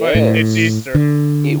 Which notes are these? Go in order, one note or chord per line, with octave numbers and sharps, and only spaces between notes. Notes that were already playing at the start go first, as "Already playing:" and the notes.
A2
D3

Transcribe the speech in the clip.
But it's Easter. It